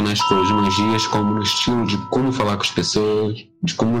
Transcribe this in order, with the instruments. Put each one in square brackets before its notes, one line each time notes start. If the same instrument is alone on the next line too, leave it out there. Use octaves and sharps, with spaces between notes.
[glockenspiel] A#5 B5 E6 F7 G7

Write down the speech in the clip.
na escolha de magias, como no estilo de como falar com as pessoas, de como